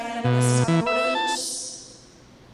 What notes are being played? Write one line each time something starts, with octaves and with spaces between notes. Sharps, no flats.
B2
E3
E5
A5